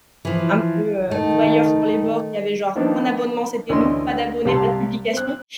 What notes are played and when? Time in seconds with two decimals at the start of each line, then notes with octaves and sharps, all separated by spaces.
0.25 E3 F3
1.11 D#3 A3
2.76 D#3 F3 A#3 B3 D4 D#4
3.69 D2 E3 C#4 B4 D#5 C6
4.45 C2 G4 F5 A5 C6
5.13 C4 F#6